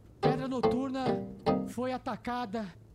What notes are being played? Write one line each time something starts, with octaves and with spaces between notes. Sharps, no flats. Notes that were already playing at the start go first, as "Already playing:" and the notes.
D#2 D3 A3 C4 G4
A2 F3 A3 C4
C2 A#2 G3
F2 C3 G3 A#3 D#4